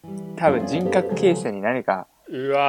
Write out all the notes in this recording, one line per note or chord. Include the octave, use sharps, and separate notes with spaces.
E3 G3
F2 F#3 A3 C4 D4 F4
B3 C#4 D5 F5
G4 A4 B4 C5 F5
C#3 F3 F#3 G#3 A4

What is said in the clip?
多分人格形成に何かうわ。